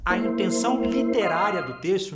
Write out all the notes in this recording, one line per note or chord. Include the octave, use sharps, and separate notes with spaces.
A#3 E4 C5
D#5 F5 C6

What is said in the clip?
a intenção literária do texto